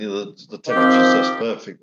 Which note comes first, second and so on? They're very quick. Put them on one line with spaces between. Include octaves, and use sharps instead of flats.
D#3 G4 C4 F3